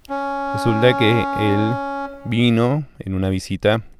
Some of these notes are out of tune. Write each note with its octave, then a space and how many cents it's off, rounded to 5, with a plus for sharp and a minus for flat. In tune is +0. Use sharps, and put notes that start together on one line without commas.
C#4 +5